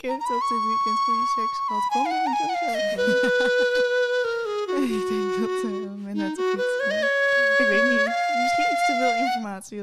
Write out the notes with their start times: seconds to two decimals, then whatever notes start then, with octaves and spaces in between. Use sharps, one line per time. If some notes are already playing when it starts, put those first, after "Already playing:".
0.09 A#5
0.20 A#5
0.25 B5
0.41 C#6
1.68 B5
1.90 G#5
2.06 F5
2.11 F#5
2.27 A#5
2.33 G#5
2.49 F#5
2.54 F5
2.74 D#5
2.97 B4
4.24 A#4
4.45 G#4
4.67 F#4
4.88 F#4
6.15 D#4
6.37 F#4
6.57 B4
6.80 C#5
6.91 D#5
7.03 C#5
8.07 F5
9.27 F#5